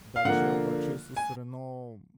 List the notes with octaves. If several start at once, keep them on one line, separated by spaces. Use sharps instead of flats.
F5
D3 F3 A#3 F#5
G#5